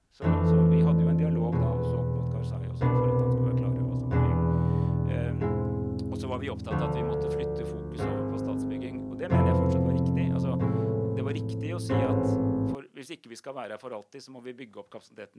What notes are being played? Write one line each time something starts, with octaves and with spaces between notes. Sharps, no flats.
F2 E3 A3 D4
E2 B2 G#3
C2 B2 B3 D4
E2 B2 G#3 D4
G#2 G#3 C4 E4
D2 D3 F3 A3
G#1 G#2 G#3 C4 E4
F2 C3 F3 B3 E4
A1 A2 G#3 C4 E4
A1 G#2 G#3 C4